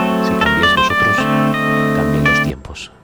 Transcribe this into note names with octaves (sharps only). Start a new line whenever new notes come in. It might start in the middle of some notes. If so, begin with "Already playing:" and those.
Already playing: F#3 A3 C4 A4
A4
A#4
D5
C5
D5
D3 A3 C4
D#5
D5